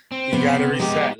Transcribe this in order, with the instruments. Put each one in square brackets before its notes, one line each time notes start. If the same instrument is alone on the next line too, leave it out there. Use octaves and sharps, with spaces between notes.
[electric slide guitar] C4
[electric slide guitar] C3 [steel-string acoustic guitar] B3
[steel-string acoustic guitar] G#3 [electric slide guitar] B3 D#4 [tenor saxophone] G4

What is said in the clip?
you gotta reset.